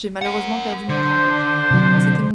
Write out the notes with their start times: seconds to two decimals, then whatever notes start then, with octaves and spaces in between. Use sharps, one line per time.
0.21 A#4 F#5
0.89 D3 D4 C5
1.71 C3 F#3